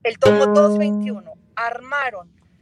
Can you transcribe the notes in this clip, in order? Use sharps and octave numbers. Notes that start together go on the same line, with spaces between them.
G#3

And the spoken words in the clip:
El tomo 221. Armaron